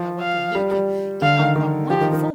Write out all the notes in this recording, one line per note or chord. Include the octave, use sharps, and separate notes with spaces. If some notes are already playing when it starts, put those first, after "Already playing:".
Already playing: F3
F5
G3
G3
D3 F5
D#3
D#3
F3 G4
D#3
D#3